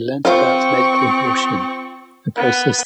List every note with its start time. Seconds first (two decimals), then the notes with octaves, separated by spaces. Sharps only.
0.25 C4 F4 C5 C#6
2.36 B3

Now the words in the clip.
learnt about medical abortion, a process